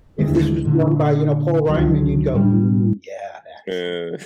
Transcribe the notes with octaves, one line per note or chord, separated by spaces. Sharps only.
D#2 D3 E3 G#3
A#2 D3
C#2 D3 D#3 F#3
A2 G3 D4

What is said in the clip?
If this was drawn by you know Paul Reinman, you'd go, ooh, yeah, that.